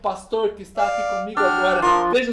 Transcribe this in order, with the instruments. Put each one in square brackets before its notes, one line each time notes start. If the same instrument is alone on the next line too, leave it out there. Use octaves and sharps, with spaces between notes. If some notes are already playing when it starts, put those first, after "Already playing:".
[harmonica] D5 F5
[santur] D4 [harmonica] F#4 G5 F6
[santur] F3 F4 [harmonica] A#4